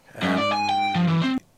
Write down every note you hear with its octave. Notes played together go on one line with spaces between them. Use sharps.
F#2
D5
G#5
G5
F3
E3
C4